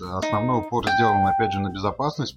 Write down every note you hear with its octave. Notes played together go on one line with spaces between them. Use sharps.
D#4
G5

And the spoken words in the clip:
Основной упор сделан, опять же, на безопасность,